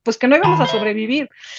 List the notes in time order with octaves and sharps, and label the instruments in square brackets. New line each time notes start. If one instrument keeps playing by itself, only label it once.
[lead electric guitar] D#3 [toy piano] A5 B5 C6
[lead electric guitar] C5 E5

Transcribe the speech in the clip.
pues que no íbamos a sobrevivir.